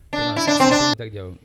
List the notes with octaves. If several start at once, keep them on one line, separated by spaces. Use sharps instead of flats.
D4
E4
D4
C4
D4